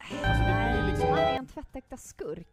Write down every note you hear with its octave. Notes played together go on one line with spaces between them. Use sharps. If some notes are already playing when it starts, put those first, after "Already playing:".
G3 C4 D4
A1 G5
E2 D#3 G#4
F#2 B4 G5
E5